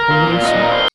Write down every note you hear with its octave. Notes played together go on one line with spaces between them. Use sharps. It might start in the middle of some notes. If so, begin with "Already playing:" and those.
Already playing: A#4
F4
A#2
A#2 D#5
A#3 A#4
C5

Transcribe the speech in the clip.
Congreso,